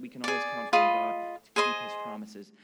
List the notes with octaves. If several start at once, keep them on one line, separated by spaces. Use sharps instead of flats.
G#4 D5
F4 G#4 D#5 B5
G#4 C5 D#5 C6